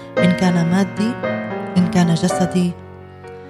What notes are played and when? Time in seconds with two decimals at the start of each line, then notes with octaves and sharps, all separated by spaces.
0.17 A#2 C5 D#5
0.44 F#3
0.71 A#2
0.97 F#3
1.23 A2 C5 D#5
1.50 G3
1.77 A2
2.03 G3
2.30 C3 D5 F#5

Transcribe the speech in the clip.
إن كان مادي إن كان جسدي